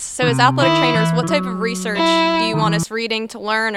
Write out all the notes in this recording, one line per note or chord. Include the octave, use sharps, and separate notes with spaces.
D#3
C3
D#3 E4
E3
E3
F#3
E4
D#3
E3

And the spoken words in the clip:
So, as athletic trainers, what type of research do you want us reading to learn,